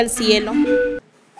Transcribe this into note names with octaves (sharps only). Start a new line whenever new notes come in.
B3
A#3
B3
D4
B4